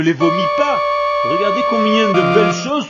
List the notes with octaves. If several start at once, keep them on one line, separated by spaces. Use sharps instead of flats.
D5 C#6
F3 D#5 F5 D6